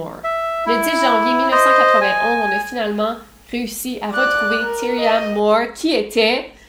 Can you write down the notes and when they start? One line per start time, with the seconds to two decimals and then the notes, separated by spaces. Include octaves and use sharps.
0.24 E5
0.66 E4
1.52 C5 D#5
2.01 G#5
4.13 D5 F#6
4.64 A#4
4.99 D#5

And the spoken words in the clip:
Le 10 janvier 1991, on a finalement réussi à retrouver Tyria Moore, qui était,